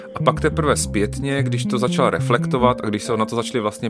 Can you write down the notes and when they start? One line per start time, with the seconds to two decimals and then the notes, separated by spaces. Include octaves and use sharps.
0.20 D#3
0.37 C#2
0.52 D#2
0.83 C2
1.39 B2
1.65 G#3
1.87 F3
2.19 C3
2.38 E3
2.59 A#1